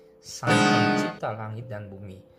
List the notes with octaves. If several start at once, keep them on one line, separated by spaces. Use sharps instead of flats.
C2 D#3 F3 G#3 B3 D4 F#5